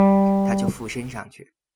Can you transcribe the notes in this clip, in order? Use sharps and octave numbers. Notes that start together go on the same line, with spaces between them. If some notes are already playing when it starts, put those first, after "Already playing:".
Already playing: G3